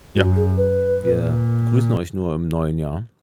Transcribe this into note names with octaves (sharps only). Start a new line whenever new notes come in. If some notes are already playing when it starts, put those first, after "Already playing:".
F#2 F#4
G#4
B4
A#2